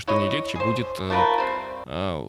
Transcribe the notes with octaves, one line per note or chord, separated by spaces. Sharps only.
E4 C#5 D#5
G#4 C5
A3 F4 A#4 B4
G3 C4